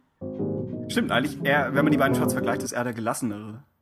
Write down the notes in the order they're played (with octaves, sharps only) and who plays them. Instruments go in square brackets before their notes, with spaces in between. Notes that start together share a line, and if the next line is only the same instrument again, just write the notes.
[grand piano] G#1
G#2 D#3 G3 A#3
B1
B2 A#3 D#4
E1
D#2 D#3 G3
C#3
E3 G#3
G#1
G2 E3 A#3 C#4
E2
B2 G#3 B3
G#1
G2 G3